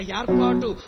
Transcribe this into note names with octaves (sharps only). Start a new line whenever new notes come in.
B2 F#3